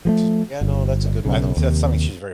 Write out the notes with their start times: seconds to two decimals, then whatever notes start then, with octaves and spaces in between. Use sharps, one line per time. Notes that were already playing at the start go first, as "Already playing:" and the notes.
0.05 F3 G#3 A3
0.61 G1
1.25 B1 C#3
1.57 D#2 C3